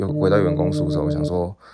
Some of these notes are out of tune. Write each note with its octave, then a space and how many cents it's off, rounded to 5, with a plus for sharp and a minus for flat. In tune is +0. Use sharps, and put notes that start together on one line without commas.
D3 +30